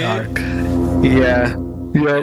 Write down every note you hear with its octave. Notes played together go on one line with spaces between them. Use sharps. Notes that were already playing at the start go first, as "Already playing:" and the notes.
B1 F2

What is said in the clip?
dark. Yeah. Yep.